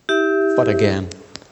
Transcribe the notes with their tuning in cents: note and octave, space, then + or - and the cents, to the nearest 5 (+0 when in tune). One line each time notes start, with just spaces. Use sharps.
E4 -40 G4 +0 E5 +0